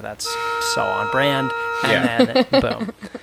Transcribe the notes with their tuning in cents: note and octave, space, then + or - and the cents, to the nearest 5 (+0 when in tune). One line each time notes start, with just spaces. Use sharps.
A#4 +0 E6 -35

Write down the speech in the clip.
That's so on brand. And then boom.